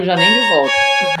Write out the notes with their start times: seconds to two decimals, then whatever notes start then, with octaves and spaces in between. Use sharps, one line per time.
0.16 C#5 A#5
0.64 C#5 G#5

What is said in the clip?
eu já nem me volto.